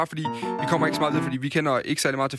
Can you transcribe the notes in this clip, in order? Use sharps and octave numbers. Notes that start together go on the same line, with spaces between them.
A#2 A#5
F#3 A#3 A5
C#2 A5
C#3 E3 G3
D2 A5
C3 E3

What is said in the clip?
bare fordi, vi kommer ikke så meget videre, fordi vi kender ikke særlig meget til